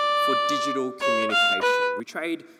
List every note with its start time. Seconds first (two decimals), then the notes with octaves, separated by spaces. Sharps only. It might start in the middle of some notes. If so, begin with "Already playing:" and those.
Already playing: D5
1.01 C#5
1.31 F5
1.62 B4